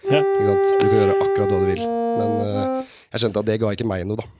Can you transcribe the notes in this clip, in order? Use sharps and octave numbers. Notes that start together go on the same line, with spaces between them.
G4
A#3
C4